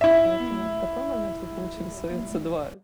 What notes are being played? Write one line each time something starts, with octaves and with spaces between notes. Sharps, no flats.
E4 E5